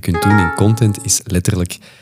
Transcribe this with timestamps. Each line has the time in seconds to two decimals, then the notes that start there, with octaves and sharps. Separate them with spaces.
0.14 G#4
0.22 C#4
0.30 A#4
0.38 A4